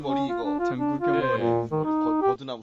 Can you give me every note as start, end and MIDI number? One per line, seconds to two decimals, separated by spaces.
0.06 0.24 61
0.29 0.40 65
0.44 0.55 62
0.59 0.70 65
0.78 0.94 62
1.00 1.21 65
1.22 1.34 72
1.37 1.62 46
1.72 1.79 51
1.84 2.22 63
2.22 2.31 67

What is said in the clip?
머리 이거. 장굴경 예, 머리. 예. 이 머리, 버, 버드나무,